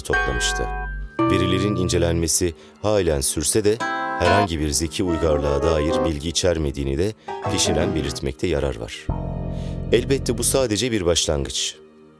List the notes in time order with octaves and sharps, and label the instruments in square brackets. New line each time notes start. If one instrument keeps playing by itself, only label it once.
[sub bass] G1 [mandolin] F#4 G#4 B4 [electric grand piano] G6
[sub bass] B2 [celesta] E4 [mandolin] D5
[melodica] C4 C5 [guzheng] E4
[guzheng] A#3 B3 F4 [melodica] E4 B4
[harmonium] G2 D#4 E5 A#5
C4 F#4
A4 C#5
G#4 A4 C#5 D#5
C5
B3 C4 D#4 F#4 G4 C5
[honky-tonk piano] G4 G5 G#5 A#5
A2 B3 E5 A5 C#6 G#6
G#3 A3 D#4 E4 F#4
B2 E3 D#4 F4 G4
[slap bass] F1 D#2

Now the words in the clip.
toplamıştı. Verilerin incelenmesi halen sürse de herhangi bir zeki uygarlığa dair bilgi içermediğini de peşinen belirtmekte yarar var. Elbette bu sadece bir başlangıç.